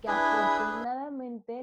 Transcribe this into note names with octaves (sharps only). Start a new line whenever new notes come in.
D4 E4 G#4 B4